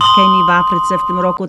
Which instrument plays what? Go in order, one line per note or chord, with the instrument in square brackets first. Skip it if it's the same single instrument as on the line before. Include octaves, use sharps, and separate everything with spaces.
[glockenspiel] C6 D#6 F#7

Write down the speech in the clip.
w Kenii, w Afryce, w tym roku